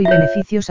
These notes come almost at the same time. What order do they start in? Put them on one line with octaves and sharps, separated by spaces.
E5 F4 C#5